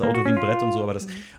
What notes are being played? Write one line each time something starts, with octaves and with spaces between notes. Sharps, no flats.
A#3
F#4
C#4
F4